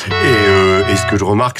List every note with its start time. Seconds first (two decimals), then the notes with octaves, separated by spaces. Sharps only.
0.12 F#2 F#4 A4 E5 B5
0.82 F2 A#2 F#4